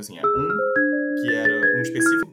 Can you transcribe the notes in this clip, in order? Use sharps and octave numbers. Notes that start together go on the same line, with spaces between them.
G#4 E6
G#4
F6
C5
D4 G#6
D5
D4
B4 A6
G#4 A6
B4 G#6
E4
E4 G#6
F6